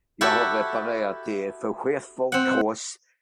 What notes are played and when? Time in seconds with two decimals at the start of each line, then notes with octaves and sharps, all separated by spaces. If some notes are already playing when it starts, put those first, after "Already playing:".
0.21 E4 F#4 G4 A4
2.32 C4 F#5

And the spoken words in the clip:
Jag har reparerat det för Schäffer, Cross,